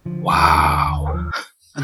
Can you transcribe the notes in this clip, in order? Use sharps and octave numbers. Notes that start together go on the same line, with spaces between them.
D3 F3
D#2
D3
D#2
F3